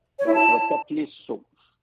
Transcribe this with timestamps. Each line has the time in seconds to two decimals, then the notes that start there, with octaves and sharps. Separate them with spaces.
0.19 C#5
0.27 E4
0.34 A5